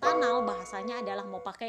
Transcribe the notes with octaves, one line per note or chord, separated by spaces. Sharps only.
B4 F5 C#6